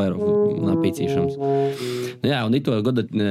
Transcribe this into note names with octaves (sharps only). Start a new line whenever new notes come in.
G#3
E3
C#3
C#3
B2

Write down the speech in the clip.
vairāk napīcīšams. Nu, jā, un to gada